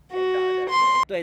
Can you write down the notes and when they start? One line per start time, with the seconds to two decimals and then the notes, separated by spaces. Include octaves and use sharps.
0.11 F#4
0.68 C6